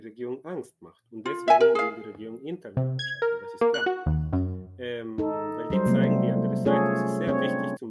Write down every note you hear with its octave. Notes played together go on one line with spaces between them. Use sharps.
F4
E5 G#5
A#4
G#4 F5
C3
G#6
A#4
A#3
F#6
F#4
D#2
F#2
D#4 A4
F#3 G3 C5
C3 F#3 G3 A3 B3
A3 C#4 F4 G#4 A4 C#5
C4 D4 C#5